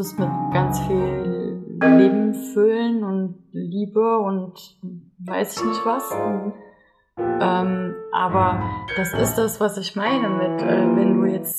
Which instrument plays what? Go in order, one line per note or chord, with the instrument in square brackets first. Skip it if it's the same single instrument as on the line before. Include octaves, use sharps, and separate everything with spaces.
[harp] D#4
C#3 F3 F#3 G#3 C4 D4
F#1 C#2 C#3 F#3 F#5 D#6
C4 G4 A#4
[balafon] C4 G#4 A#4 D#5
[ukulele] E5
[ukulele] F4 A#4 [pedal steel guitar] A4 C#5 D5
[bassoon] G#2 [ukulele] D#4 A#4 D5 [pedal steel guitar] F4
[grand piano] A#2 F3 B3 G4 A4
A4
B1 F2 G#2
B5
B4 F6 G6 G#6 C#7 G7
D1 A#1 C3 C#4 A5 F#7
[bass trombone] E3 [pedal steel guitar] C#5 B5
[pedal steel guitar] G3 A#3 F4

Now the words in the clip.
es mit ganz viel Leben füllen und Liebe und weiß ich nicht was. Mhm. Ähm, aber das ist das, was ich meine mit, äh, wenn du jetzt